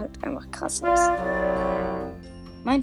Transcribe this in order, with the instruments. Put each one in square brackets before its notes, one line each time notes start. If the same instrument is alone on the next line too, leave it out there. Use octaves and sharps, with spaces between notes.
[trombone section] F4 [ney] D5
[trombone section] C2 F#3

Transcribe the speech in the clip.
halt einfach krass aus. Mein